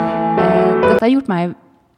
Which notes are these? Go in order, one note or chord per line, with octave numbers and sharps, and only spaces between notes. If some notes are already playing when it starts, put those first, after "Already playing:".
Already playing: E3 A3
F#3 A3
G3 B4